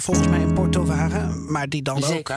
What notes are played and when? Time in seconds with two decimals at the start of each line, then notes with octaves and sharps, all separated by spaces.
0.12 E2 G#3 C#4 D#4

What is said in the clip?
volgens mij in Porto waren, maar die dan Zeker.